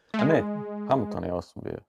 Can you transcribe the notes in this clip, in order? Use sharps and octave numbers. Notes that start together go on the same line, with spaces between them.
A3
G#3